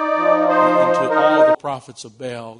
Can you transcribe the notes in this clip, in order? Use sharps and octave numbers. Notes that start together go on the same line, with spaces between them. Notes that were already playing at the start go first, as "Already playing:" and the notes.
Already playing: D#4 D5
F3
D#4 C5
D#4
D#4 A#4